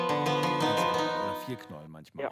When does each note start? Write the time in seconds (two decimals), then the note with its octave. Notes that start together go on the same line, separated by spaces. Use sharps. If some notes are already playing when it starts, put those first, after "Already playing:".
Already playing: F3 B3
0.09 D3
0.26 F3 B3
0.43 F3
0.60 B3 D#4
0.77 F3
0.94 B3 D#4